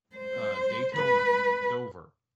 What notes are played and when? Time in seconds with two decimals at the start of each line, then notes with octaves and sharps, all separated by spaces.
0.16 C5
0.95 B4